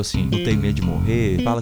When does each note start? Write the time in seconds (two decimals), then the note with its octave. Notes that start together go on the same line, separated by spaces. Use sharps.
0.14 C2
0.32 F3
0.51 C#2
0.82 F1
1.39 B3